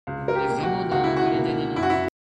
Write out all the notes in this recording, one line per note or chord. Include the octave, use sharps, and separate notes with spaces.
C#2
A#4
G4
B2 A#3
F#4
C#2 F#4
E4
F#4
B2 A#3
F#2 E4
F#4
E4